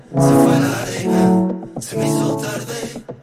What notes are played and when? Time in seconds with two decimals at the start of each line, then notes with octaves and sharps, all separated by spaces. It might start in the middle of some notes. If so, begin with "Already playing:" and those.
0.12 C#3 E3 B3
1.03 F#3 A3 E4
1.93 D3 A3 C#4 E4 A4